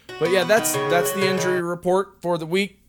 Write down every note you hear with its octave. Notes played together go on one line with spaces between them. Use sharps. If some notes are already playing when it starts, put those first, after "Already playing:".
F#4
B3
B3
D#3
C#3
F#4
F#3
C#3
D#3